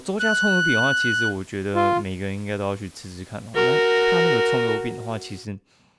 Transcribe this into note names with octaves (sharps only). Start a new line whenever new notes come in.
F#6
F4
F#4 A#4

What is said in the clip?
周家葱油饼的话，其实我觉得每个人应该都要去吃吃看哦。那他那个葱油饼的话，其实。